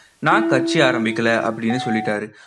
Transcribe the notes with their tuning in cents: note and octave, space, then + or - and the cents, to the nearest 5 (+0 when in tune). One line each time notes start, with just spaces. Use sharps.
E4 +15
E4 +25
F#5 +15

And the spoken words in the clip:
நான் கட்சி ஆரம்பிக்கல அப்படின்னு சொல்லிட்டாரு.